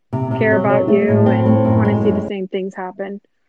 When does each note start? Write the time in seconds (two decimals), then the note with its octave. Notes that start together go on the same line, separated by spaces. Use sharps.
0.13 C3
0.31 C3
0.51 F#3
0.69 F#3
0.88 A3
1.08 A2
1.26 C4
1.46 A2
1.65 F#2
1.85 G#3
2.04 F#2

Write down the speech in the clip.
care about you and want to see the same things happen.